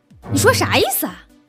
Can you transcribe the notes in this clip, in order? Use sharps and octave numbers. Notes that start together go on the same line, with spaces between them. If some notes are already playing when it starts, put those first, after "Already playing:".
G2 A#2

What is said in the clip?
：“你说啥意思啊？”